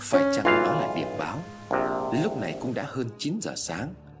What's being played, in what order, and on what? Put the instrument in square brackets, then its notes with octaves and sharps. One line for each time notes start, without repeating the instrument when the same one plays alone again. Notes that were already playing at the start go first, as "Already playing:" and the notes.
[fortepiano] C#4
[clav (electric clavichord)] B1 E3 F5 [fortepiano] F4
[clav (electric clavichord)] A#1 C3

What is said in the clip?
Phải chăng đó là điểm báo? Lúc này cũng đã hơn 9 giờ sáng.